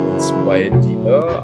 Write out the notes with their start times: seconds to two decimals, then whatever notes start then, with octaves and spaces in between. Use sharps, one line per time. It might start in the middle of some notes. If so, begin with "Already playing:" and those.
Already playing: F#2 C#3 E3
0.17 E4
0.59 A2 F#3